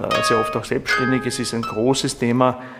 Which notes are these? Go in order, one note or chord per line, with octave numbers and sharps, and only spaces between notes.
C#5 D#5
G#4 F#6 G6
E6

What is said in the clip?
äh, sehr oft auch selbstständig. Es ist ein großes Thema,